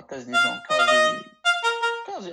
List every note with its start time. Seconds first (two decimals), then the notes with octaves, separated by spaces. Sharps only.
0.34 F5
0.70 D#5
0.79 F5
0.87 D#5
1.46 F5
1.64 A#4
1.82 A#4